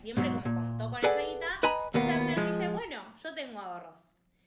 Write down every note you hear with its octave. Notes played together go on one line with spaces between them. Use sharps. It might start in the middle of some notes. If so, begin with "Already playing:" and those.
G#2 B2 F#3
A#2
G#4 A4 B4 D5 F#5 G#5
B4 D#5 G#5 A#5 B5
D#2 B2 A#3 B3
F3 G#3